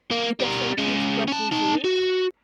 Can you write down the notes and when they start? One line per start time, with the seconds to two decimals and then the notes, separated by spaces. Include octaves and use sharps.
0.11 A#3
0.40 G3 A#4
0.78 C#3 G#3
1.28 C#4 A5
1.52 D#4 A5
1.84 F#4